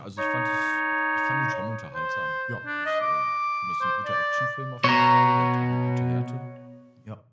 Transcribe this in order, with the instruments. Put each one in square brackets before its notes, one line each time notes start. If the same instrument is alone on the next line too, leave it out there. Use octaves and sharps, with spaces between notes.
[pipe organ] D#4 C#5
[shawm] C5
D4
D#5
D6
C5
D5
[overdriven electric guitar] B2 [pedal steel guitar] C#5 A#5